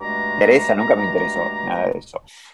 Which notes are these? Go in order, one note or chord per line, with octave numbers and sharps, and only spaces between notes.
G2 B2 G#3 A3 A#5 D6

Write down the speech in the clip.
interesa, nunca me interesó nada de eso.